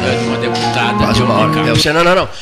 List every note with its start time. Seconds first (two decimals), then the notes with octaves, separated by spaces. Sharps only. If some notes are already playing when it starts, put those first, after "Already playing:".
Already playing: A#2 F#3 F#5
0.09 A#3
0.27 A#2
0.45 F3
0.52 F#5
0.63 A#2 G#5
0.81 G#3
0.87 C6
1.00 A#2
1.12 C#6
1.17 F3
1.35 D#3 C#6
1.54 A#3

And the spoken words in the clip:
Né? uma deputada. Quase uma hora. É, você, não, não, não.